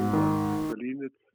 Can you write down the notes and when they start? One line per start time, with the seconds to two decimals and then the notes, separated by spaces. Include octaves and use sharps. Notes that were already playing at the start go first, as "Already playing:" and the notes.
Already playing: G#2
0.13 D#3